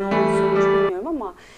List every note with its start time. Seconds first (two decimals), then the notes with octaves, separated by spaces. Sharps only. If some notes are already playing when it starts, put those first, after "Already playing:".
Already playing: G3
0.11 E3 A3 B4
0.33 G3
0.55 G3 D5